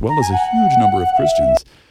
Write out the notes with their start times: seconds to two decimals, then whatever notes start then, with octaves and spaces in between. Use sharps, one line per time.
0.09 A#5
0.21 G#5
0.32 F#5
1.14 F#5
1.17 E5